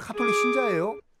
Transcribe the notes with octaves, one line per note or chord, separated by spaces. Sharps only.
G#4 D6